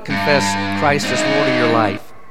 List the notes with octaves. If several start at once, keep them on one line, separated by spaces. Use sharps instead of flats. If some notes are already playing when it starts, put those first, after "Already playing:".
G2
C4 D#4